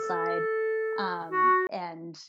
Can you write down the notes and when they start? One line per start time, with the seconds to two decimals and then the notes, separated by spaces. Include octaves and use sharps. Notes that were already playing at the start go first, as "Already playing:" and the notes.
Already playing: A4
1.31 F#4